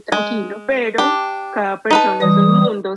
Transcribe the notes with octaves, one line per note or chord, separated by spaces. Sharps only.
G#3
D4 G4
D#4 B4 A5
E3 G3 D#6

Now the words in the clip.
tranquilo, pero cada persona es un mundo,